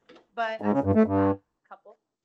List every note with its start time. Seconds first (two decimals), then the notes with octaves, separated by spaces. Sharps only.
0.61 G#2
0.73 C#3
0.84 G2
0.95 A3
1.06 G2